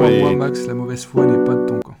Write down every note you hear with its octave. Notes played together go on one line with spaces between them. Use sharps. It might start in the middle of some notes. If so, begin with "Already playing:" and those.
Already playing: F#3 B3 F#4 B4
F#3 B3 D4 F#4